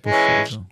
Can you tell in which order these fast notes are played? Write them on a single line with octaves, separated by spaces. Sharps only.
G#3 E3 C#4